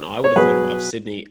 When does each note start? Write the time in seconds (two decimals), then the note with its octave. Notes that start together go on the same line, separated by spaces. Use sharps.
0.24 C#5
0.36 B2 F#3 G#4 B4